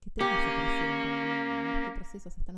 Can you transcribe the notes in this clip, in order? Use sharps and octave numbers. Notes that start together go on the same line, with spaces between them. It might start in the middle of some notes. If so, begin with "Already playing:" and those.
A#3 C#4 G4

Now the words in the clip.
qué, temas aparecieron también, a ver qué procesos están